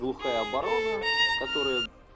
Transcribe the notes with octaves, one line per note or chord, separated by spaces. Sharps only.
G#4
A4
A#5
F6